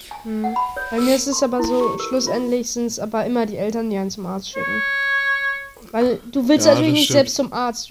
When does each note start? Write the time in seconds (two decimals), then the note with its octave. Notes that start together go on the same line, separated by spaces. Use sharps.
0.11 G#5
0.44 F#5
0.56 B5
0.77 C#5
0.98 A#4
1.33 C6
1.59 E4
1.81 G4
1.99 A#4
2.27 F4
4.55 C#5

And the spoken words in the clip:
Hm. Bei mir ist es aber so, schlussendlich sind es aber immer die Eltern, die einen zum Arzt schicken. Weil du willst Ja, natürlich nicht selbst zum Arzt.